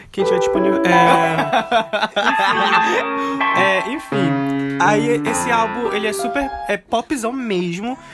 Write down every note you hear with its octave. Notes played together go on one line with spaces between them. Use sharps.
G4 A4 B4
C#4 E4
F#5 G5 B5
E5
G#4 A5
A3 F#4 G5
G#4 A5
C#4 A#4
E5 G5 A5 C6 C#6
C#3
D3
F2
G4
F5
G#5